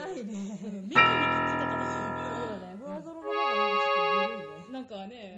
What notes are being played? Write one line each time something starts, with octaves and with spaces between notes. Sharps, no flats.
E1 E6 A#6 D7 F7
G#4 C#5